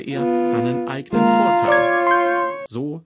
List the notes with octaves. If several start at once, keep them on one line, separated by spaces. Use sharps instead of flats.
B3 F4
G#3 A#3 F4 F5 A#5
C#5 D5 D6 G#6
C6 G6